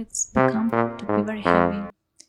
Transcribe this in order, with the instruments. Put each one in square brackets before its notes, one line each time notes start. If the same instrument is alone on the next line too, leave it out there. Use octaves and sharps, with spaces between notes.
[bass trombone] C3
A#2
G#2
F2